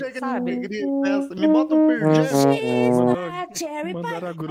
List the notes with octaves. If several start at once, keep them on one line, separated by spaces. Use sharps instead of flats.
B3
C#4
D#4
D#4
D#3
C#3
B2